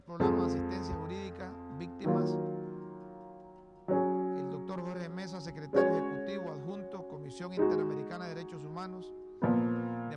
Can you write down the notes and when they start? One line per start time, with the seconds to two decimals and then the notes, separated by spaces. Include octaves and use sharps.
0.20 F2 F3 G#3
2.04 D#3 F#3 A#3 F4
3.88 F#3 C#4 G#4
5.73 G#3 C#4 F#4 C#5
7.57 G#3 D#4 F#4
9.42 A#2 F3 B3